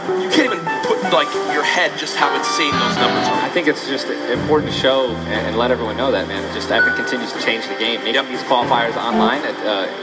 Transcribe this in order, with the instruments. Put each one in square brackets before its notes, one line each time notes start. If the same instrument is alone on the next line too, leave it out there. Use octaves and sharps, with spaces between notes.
[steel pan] F#4
B4
E6
A5
B4
F#5
D6
G4
F#5
A#5
[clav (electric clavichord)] F#4 G4 A#4
[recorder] D6
[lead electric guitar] F2 G#3
[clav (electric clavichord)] C#2 G2 B2 [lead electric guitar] E4 F#4 [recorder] F#5
[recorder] A5
[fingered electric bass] C2 F#2 D3
E2
[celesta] F#6
[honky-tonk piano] D#2 C#3 F3
[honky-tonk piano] F3 F4 F#4 [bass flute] A3